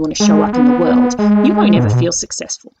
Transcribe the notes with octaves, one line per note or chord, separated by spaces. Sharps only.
G#3
B3
G#3
B2
G#2
B2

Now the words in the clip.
want to show up in the world, you won't ever feel successful,